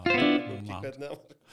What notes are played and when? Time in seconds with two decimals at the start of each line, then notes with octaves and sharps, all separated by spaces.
0.06 F4
0.10 C5
0.14 B3
0.18 E4
0.22 D4